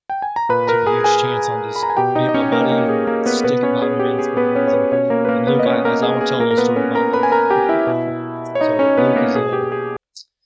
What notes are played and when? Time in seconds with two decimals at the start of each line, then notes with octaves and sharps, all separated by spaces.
0.10 G5
0.22 G#5
0.36 A#5
0.49 A#2 B4 B5
0.67 A#4 A#5
0.87 G#4 G#5
1.04 G#4 G#5
1.76 B5
1.83 A#5
1.90 G#5
1.97 B2 G4 G5
2.15 D#4 D#5
2.29 D#5
2.34 C#4 C#5
2.52 A#3 A#4
2.71 A#3 A#4
2.89 G#4
3.07 A#3 A#4
3.26 B3 B4
3.44 B2 B3 B4
3.63 C#4 C#5
3.82 G#4
3.99 G4
4.19 G#4
4.37 B3 B4
4.55 C#4 C#5
4.67 C#5
4.73 B3 B4
4.92 B2 C#4 C#5
5.10 A#3 A#4
5.25 B4
5.29 A#3 A#4
5.47 B3 B4
5.59 D#5
5.66 C#4 C#5
5.85 A#3 A#4
6.03 G#4
6.21 G#4
6.40 A#2 A#3 A#4
6.51 A#4
6.58 B3 B4
6.76 C#4 C#5
6.95 A#4 A#5
7.13 B4 B5
7.23 G#5
7.32 A#4 A#5
7.50 G4 G5
7.69 E4 E5
7.87 B2
8.55 C#5
8.61 D#4 D#5
8.79 C#4 C#5
8.97 B3 B4
9.16 A#3 A#4
9.34 B2 G#4
9.53 G4
9.72 G#4